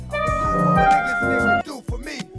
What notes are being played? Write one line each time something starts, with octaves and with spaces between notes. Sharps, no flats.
D5
D#5
G2 D3 F3
G5
F5
A#2 G#3 C4
F5